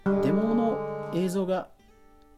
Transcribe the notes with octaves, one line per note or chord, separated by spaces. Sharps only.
D3 G3 G#3